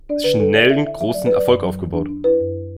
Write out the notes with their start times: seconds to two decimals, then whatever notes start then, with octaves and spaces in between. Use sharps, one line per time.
0.09 D4 D5
0.24 D3 B4
0.40 D3 A4
0.55 E4 D5
0.70 E4 E5
0.85 D3 E5
1.01 F#3 E5
1.14 F#3 D5
1.26 B4
1.32 F#3
1.38 D5
1.48 F#2
1.63 F#3
1.78 F#3
1.93 D4
2.09 D4
2.24 E4 B4
2.40 F#2